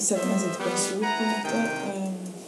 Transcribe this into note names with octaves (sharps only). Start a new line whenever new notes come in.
A2 E3 C4 C5 D#5 E5
G3 B3
B4 E5 F#5 G#5 A#5
C3 D#3 G5